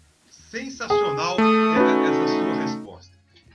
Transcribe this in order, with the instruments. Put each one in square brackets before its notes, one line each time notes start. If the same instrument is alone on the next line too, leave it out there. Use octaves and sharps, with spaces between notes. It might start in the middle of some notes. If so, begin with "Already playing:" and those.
[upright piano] G#4
[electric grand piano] A3 [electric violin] A4 D#6
[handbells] C#4 F#4 [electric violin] D#4 [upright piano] B4